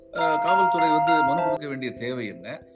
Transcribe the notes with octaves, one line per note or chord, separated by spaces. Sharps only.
F5 A#5 F6
F5 A#5 F6
F5 A#5 F6
F5 A#5 F6
C5 E5 A5